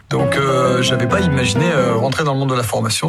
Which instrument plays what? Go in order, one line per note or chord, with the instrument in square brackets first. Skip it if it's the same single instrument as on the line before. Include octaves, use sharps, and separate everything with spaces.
[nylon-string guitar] E3 [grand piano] C#4 C#5
[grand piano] C#4 C#5
[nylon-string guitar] E3
[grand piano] C#4 C#5
[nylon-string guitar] G3 [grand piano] C4 C5
[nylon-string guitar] C3
[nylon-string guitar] F2 [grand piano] B3 B4
[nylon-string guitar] G3
[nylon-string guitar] E3 [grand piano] A#3 A#4
[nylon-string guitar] G3 [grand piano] C4 C5
[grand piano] A4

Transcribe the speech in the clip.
Donc euh, j'avais pas imaginé rentrer dans le monde de la formation.